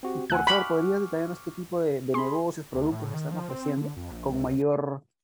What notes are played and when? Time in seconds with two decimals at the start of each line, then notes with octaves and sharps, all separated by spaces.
0.03 C4 F#4 G4
0.30 D2 F#5 G#5 E6 F#6
0.47 B5 C#6 D6 F6
2.14 G#4 B5 C6
2.74 D2
2.92 A2
3.13 D#3
3.32 F3
3.50 C4
3.77 D3
3.97 F2
4.11 A#1
4.32 C#2